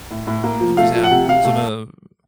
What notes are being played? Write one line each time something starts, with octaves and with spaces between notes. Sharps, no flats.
A2
A2
A#3
F3
A3 F5
F3
F#5
C3
C3 F5
A3